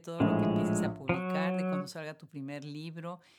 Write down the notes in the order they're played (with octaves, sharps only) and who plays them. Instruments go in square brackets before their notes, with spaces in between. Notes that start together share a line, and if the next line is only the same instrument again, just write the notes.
[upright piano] A#1 A2 F3 [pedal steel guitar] G#3
[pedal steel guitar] F3
F#3